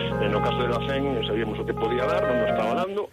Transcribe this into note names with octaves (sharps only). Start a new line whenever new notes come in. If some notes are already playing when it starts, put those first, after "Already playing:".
Already playing: C2 C3 F3 A#3 A#4 C#5
G#4 C5
G#4
G#4
C5 D#5
C5 D#5
A#2 F#3 A#3 C#5 F5